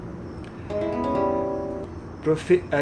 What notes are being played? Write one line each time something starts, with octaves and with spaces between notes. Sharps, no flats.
G#3
E4
B3
C#4
G3